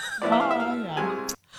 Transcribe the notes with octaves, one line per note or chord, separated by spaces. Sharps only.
A2 F3 B3 E4 D5
E5
F5
E5
F5
C2 C3 G#3 G#5